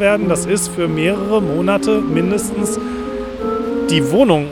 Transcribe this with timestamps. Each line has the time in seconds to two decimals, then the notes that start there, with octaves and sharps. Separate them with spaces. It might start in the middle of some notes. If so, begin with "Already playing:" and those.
0.09 E3
0.21 F3 G4
0.37 G#4
0.85 A#3 G#4
1.16 C4
1.40 C4
1.47 C#4
1.79 C#4 G4
1.95 B3
2.10 A#3 A4
2.25 G#3 G#4
2.34 A4
2.42 G#3 A#4
2.52 G#3
2.57 A3 G#4
2.74 B3
3.05 C4
3.37 A#3 A4
3.50 B3
3.59 C4 A4
3.68 C#4 A#4
3.84 C#4
4.00 C4